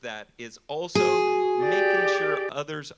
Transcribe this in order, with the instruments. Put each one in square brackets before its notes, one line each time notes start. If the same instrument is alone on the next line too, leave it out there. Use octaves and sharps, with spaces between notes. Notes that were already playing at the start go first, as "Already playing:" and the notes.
[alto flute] F#4 [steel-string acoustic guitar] G#4
[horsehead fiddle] G4 D5